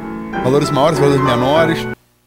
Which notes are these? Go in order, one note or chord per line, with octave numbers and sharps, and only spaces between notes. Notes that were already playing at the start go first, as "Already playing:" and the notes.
Already playing: F#2 E3 A3
F#2 E3 G3 G5 G6
E5 E6
E2 D3 F#3
C6
D5 D6
B2 A3 F#5 F#6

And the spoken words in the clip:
valores maiores, valores menores.